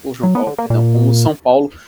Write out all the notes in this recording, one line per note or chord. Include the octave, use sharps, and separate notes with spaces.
F#3
B3
D3
A#3
A#2